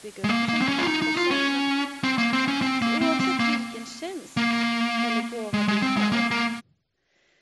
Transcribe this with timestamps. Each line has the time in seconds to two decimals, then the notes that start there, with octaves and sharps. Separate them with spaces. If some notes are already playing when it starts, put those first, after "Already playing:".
0.24 G#3
0.29 A#3
0.49 A#3
0.62 C4
0.68 C#4
0.78 F4
0.87 D#4
1.02 D#4
1.17 F4
1.31 C#4
2.04 C4
2.18 A#3
2.33 C4
2.48 C#4
2.62 C4
2.82 A#3
3.01 C4
3.20 C4
3.40 A#3
4.37 A#3
5.54 G#3
5.68 G#3
5.82 C4
5.97 G#3
6.12 A#3
6.31 A#3